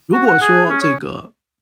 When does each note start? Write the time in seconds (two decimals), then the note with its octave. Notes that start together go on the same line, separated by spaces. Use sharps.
0.13 F#4
0.26 F#5
0.41 G#4
0.69 C#4
0.82 C#5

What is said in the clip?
如果说这个